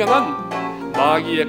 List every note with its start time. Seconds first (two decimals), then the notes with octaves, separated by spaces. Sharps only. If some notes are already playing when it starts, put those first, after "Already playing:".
0.07 E3 B3 D4 G4
0.51 F#3 A3 C#4 E4
0.94 B2 G3 D4 A4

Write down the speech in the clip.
향한 마귀의